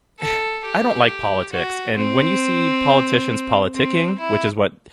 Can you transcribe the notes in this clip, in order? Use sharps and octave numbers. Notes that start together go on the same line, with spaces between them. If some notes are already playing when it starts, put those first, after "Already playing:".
A4
G4
F#4
C4
C4
E4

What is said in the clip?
I don't like politics. And when you see politicians politicking, which is what